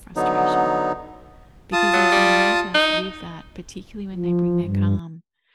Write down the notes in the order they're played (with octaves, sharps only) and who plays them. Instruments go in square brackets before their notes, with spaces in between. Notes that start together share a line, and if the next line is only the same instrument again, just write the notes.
[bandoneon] D3 F#3 B3 D#4
[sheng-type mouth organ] F4 A5 D#6
[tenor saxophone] F#3
G3
D#4
[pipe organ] F3
G2